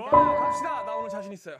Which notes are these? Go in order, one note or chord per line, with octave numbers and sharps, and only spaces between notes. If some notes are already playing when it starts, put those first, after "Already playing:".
D5 B5